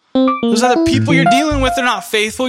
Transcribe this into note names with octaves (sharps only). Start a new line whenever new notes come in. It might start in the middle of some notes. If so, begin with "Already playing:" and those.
C4
D6
A#3
F#5
E4
A2
E3
F5
G#1
F5